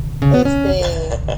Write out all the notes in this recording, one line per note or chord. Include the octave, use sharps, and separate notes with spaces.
C#3
B3
C#4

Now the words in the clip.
Este.